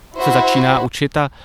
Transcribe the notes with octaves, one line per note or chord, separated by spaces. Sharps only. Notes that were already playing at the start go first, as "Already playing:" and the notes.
E4 F#4 C5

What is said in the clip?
se začíná učit a